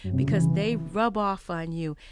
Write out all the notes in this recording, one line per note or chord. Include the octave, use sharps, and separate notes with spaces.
F#2
C3
C#3
E3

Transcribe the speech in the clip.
because they rub off on you.